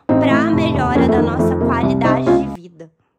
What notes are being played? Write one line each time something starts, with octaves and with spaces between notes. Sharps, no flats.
A1 C4 D#4
A2
F1
D#2
F2 A#3 C#4
A3
D#3 A#3
F2 A3
C3 A#3
C2
C3 C4 D#4
C#2 C#4 F4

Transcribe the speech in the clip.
para a melhora da nossa qualidade de vida.